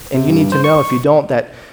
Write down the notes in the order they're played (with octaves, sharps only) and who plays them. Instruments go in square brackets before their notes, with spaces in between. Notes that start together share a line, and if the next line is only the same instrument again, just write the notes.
[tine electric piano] C3
G2
C5
C#6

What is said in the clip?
And you need to know, if you don't, that